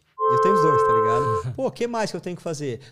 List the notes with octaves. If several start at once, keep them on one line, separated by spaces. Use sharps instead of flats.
A4 C5 C6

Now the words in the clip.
E eu tenho os dois, tá ligado? Pô, o que mais que eu tenho que fazer?